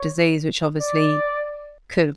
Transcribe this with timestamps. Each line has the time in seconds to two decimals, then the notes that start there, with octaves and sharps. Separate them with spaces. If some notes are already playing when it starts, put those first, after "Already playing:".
Already playing: C#5
0.81 D5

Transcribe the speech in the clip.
disease, which obviously could,